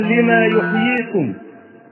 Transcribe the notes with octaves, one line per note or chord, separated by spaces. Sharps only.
F3
F4
E6 F#6
G5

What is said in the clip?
لما يحييكم.